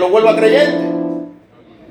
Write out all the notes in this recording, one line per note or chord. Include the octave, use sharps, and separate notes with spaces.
F3 B3 D4 E4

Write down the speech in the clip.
lo vuelva creyente.